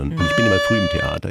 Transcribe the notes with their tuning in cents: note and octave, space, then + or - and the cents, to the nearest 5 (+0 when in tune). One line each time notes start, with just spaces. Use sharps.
D5 -30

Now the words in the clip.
Und ich bin immer früh im Theater.